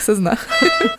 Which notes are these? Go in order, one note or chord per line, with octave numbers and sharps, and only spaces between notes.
E5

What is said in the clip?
se zna.